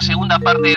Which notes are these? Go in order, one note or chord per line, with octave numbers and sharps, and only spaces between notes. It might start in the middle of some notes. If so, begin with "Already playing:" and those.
Already playing: F2 C3 G3
A#4
D4